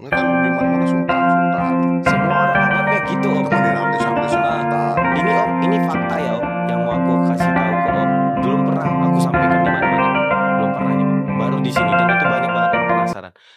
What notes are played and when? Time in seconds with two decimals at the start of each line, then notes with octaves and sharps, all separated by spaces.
0.12 F3 C4 D5 G5
0.61 F3 C4
1.09 F3 C4 C5 F5
1.58 F3 C4
2.06 D3 G3 A#3 C5 F5
2.30 C5 F5
2.55 D3 G3 A#3 D5 G5
2.71 D5 G5
2.87 A#4 D5
3.03 D3 G3 C4
3.51 D3 G3 C4 F4 A#4
3.76 F4 A#4
4.00 D3 A#3 F4
4.17 D4
4.32 F4
4.49 D3 A#3
4.97 F3 C5
5.01 C4 A#4
5.12 G4
5.18 F4 A#4
5.45 F3 C4
5.94 F3 A#3 D4 G4
6.18 D4
6.43 F3 A#3 D4
6.91 F3 C4
7.40 F3 C4 F4
7.56 D4 G4
7.72 F4
7.88 D3 G3 C4 F4
8.37 D3 G3 C4
8.85 D3 F3 C4
9.34 D3 F3 C4 F4
9.50 F4
9.66 D4 G4
9.82 D3 G3 C4 F4 A#4
9.98 G4 C5
10.15 A#4 D5
10.31 D3 G3 C4 C5 F5
10.79 D3 G3 C4
11.28 D3 G3 C4
11.76 F3 A#3 C5 F5
11.92 C5 F5
12.09 D5 G5
12.24 F3 A#3 C5 F5
12.49 C5 F5
12.73 F3 A#3 A#4 D5
12.89 F4